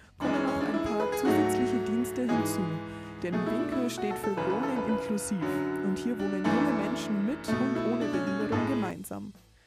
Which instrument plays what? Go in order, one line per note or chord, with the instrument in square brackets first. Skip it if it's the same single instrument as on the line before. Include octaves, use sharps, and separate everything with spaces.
[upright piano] F#2 E3 G#3 D4
C#4
C#4
D4
E4
G#4
B4
G#4
G#2 F#3 A3 F#4
G#2 E3 G#3 G#4
B2 A3 G#4
E4
D4
E4
F#4
A4
A4
F#2 C#3 E3 B4
B4
A4
B4
B4
F#2 D3 F#3
D4
F#2 E3 A3 D4
B2 A3
E4
D4
C#4
C#4
D4
A2 G#3 A4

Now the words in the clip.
kommen noch ein paar zusätzliche Dienste hinzu. Denn Winkel steht für Wohnen inklusiv. Und hier wohnen junge Menschen mit und ohne Behinderung gemeinsam.